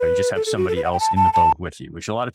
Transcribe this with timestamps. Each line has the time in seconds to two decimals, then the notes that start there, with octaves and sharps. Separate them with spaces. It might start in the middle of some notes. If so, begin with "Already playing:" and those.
Already playing: B4
0.35 A4
0.46 A4
0.56 F#4
0.68 A4
0.76 B4
0.84 F#5
0.92 G5
1.00 A5
1.16 A5
1.33 A5